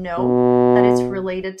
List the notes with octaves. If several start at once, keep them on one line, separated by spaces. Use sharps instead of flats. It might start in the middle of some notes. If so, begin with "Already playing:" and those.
B2